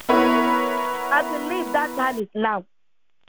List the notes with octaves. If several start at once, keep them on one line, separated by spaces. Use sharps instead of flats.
B3 E4 A#4 B4 C#5 F#5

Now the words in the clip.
I believe that time is now.